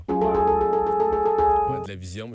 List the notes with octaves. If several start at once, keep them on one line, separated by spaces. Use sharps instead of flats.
F#3 C#4 F4 G#4
A4
G#4
A4
G#4
A4
G#4
A4
G#4
A4
G#4